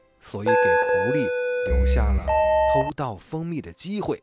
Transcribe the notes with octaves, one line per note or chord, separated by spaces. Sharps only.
B4 A5 G#6
B4
C2
D#5 A5